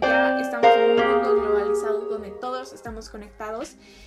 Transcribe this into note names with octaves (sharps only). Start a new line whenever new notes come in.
C4 C5 D5 G5
G#4 A#4 C5 F5
A#3 G4